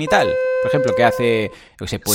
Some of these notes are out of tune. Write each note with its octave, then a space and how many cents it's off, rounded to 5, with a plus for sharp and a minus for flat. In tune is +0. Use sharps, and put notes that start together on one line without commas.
C5 -30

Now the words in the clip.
y tal. Por ejemplo, que hace, pues